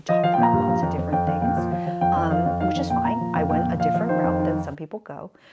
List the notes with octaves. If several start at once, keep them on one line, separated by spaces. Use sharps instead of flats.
F3 D#5
F3 F5
G5
A#2 A#5
G2
F3
F2
F2
F2 G5
F2
A#2 G5
F3
F3
F3
F2 G5
F2
F3 F5
F2
D#3 F5
F2
A#2 G5
A#2 A#5
F3
F2
A#2 G5
A#2
F3 F5
F3 F5
D#3 C5
F2
D#3